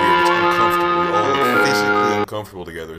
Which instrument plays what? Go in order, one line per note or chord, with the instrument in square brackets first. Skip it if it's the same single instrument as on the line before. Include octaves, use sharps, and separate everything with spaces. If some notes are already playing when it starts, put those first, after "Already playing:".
Already playing: [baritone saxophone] F3 [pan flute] B5
[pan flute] C#6
D#6
D#6
D#6
[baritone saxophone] F3 [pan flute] D#6
[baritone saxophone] C#3
[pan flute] D#6
[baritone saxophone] C#3
[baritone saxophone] B2 [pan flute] D#6
[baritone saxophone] G#2 [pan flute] F6
[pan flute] D#6